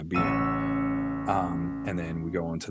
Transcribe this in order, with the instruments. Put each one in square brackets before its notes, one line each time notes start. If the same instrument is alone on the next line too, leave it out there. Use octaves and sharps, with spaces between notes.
[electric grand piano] A1 E6 D#7 [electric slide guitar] C#3 F#4